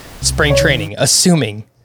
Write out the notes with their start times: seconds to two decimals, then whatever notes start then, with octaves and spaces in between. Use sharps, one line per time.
0.22 C2
0.41 C2
0.50 C#5
0.60 D#3